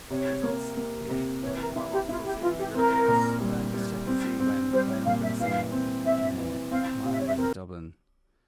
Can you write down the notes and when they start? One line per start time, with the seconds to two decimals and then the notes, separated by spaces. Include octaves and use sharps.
0.10 C3 C#5
0.43 A#3
0.77 A#3
1.09 C3
1.42 E3 C#5
1.60 A#4
1.76 E4
1.92 G4
2.09 E4 F4
2.25 G4
2.41 E3 F4
2.58 G4
2.74 C4 A#4
3.08 A#2
3.40 G3
3.74 G3
4.07 C4
4.40 C4
4.73 G3 C5
4.89 C#5
5.06 A#2 F5
5.23 E5
5.39 E3 F5
5.72 C4
6.05 C4 E5
6.38 E3
6.71 C4 F5
7.04 C3 F5
7.13 E5
7.19 C#5
7.27 E5
7.37 C4 A#4